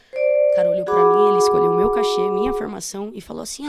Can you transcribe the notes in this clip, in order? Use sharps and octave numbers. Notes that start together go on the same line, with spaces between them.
C5 D5
F#4 G#4 F#5 B5 D6